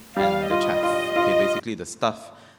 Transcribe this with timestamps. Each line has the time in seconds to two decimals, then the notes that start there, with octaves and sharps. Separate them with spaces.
0.16 G3 F5
0.50 F4 D#5
0.83 F4
1.16 F4